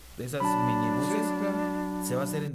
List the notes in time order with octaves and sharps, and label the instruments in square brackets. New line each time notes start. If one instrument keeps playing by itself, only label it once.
[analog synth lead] F#3 [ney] D4 [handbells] A5 B5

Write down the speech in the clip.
de esas minibuses, se va a hacer en